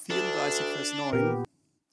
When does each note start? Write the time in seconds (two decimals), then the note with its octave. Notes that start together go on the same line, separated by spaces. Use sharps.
0.10 D2 D4
1.13 A#2 B3 G4 A#4